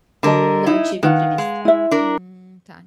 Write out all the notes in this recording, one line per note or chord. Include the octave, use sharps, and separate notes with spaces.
D3 A#4 D#5 A5 A#5
D#4 E4
D#3 B4 F5 F#5
G#3
E4 E5
D4 A#4